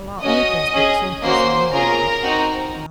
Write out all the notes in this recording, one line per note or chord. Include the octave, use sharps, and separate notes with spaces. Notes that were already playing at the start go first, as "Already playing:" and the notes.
C#4 F#4 D#5 D#6
C#4 G#4
A#3 C#4 F#4 C5 C6
C#4 F4 G#4 A#4 A#5
C4 D#4 F#4